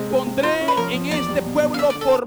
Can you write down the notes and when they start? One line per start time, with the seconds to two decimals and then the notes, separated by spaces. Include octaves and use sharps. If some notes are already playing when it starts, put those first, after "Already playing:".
Already playing: C3 G#3
0.11 G#3
0.27 C3
0.43 F4 C5
0.61 C#4
0.68 B4
0.77 F3 A#4
0.94 F3
1.11 E2 D5
1.29 G3
1.45 B2
1.62 B2
1.74 F5
1.78 D3 E5
1.90 D5
1.95 D3
2.01 A4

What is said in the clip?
pondré en este pueblo por